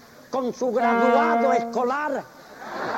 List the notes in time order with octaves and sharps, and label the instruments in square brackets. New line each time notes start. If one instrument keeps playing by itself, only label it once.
[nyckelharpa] A#3 [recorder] F5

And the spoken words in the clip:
con su graduado escolar